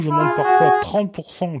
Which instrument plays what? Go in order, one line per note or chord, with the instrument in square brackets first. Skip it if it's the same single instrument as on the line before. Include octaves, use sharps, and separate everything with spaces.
[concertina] E4
[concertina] F4 [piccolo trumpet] G#4
[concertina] F#4
F#4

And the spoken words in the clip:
Je monte parfois à 30%.